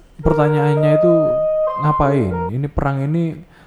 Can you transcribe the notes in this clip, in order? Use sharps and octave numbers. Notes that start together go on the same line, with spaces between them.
A#4
D#5
C6
D2
A#4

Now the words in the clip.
pertanyaannya itu ngapain? Ini perang ini